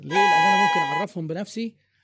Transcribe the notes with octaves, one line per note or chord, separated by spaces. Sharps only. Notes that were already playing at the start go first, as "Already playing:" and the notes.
G#5 B5